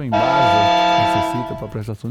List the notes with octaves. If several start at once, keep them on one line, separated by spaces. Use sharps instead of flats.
E4 F5 A5